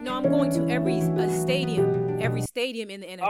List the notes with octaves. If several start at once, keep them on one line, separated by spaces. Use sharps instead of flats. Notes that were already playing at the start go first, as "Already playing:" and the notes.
Already playing: D4
G3
E3 C#4
D4
E3 E4
A3
E4 F#4
E3
B3 F#4
F#3
F#3
B3
B2 G4
B2
D4
B2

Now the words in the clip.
No, I'm going to every uh, stadium, every stadium in the NFL.